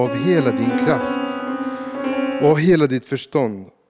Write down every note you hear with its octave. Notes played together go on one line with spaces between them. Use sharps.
C#4
C4
C4
B3
C#4
C#4
C4
C#4
C4
C#4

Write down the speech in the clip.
av hela din kraft och av hela ditt förstånd